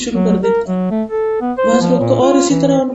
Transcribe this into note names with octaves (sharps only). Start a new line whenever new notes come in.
F#3
A#4
F#3
A3
A4
B3
C5
F3
A#2
F4
E3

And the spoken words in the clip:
شروع کر دیتے ہیں۔ بعض لوگ تو اور اسی طرح ان